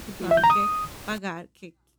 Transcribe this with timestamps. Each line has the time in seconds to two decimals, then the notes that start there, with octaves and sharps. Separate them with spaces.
0.31 E5
0.37 G6
0.44 A#5
0.50 D#6